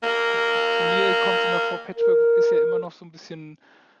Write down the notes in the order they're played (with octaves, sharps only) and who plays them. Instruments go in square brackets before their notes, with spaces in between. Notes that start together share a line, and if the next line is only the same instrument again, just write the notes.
[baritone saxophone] A#3
[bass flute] A#4